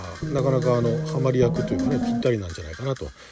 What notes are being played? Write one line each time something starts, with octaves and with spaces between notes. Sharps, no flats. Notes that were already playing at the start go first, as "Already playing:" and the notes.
D#3
D#3
D#3
E3
G#3
C4
B3
A#3